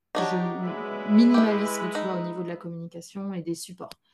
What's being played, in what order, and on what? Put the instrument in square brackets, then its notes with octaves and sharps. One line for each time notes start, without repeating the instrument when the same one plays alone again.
[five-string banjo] F#3 D4 D#4 [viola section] G4
[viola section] G#3 B4 E5
[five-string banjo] E4 G4
D#4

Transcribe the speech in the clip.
je minimalisme, tu vois, au niveau de la communication et des supports.